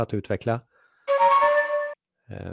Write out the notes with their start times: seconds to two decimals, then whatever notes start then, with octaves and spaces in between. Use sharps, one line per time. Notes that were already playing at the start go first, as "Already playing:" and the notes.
1.08 C#5
1.19 A#5
1.30 C#6
1.41 D5